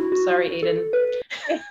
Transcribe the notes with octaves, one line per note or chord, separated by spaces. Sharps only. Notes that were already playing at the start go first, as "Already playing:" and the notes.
Already playing: E4 F#4
F#4
A4
B4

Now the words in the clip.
Sorry, Aiden.